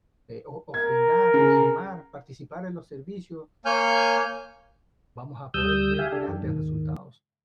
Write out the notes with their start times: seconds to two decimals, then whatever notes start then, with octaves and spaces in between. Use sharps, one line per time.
0.74 A#4 G#6
1.34 C#3
3.66 A#3 C#5 G#5 F6 G6
5.54 D2 G3 D#6 E6 G6
5.99 G4 E5 F5 G#5
6.12 D4 G4 A4
6.28 F#2
6.42 D#2 G#2 D#3